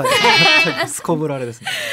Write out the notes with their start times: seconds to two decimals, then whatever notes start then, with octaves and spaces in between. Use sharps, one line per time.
0.12 G#4
0.21 A#3
0.30 E4